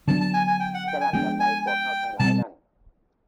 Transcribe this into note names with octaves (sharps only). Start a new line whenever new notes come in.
D3 F#3 B3 D4 A5
A5
G#5
G#5
G5
F#5
G5
G#5
F3 G#3 B3 D4 G5
G#5
G5
B2 G3 C4 A5